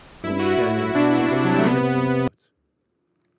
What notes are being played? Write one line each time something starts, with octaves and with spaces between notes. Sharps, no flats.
G2 E4
F#4
E4
A2
F#4
B2 D4
C3
F#3
G3
A3
C3 B3
B3